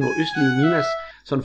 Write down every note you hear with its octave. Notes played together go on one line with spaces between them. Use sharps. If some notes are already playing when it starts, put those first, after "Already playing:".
Already playing: G#5
F#5
E5